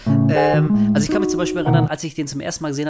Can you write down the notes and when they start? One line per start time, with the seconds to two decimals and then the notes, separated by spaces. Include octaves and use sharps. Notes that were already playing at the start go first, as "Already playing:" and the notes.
0.06 A2 C#3 C#4
0.35 G#4 C5 F#5 G#5
0.53 D#3 F#4
0.70 A2 G#3
1.09 D#4 F#4
1.66 D2 B2 D#3 A#4 F#5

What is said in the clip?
Ähm, also ich kann mich zum Beispiel erinnern, als ich den zum ersten Mal gesehen